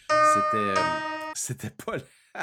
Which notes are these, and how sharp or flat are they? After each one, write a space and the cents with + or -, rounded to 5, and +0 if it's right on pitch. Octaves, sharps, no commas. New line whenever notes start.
D#4 -30
D#4 +5